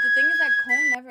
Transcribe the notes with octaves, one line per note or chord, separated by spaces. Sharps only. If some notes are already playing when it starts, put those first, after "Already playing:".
Already playing: G#6
B6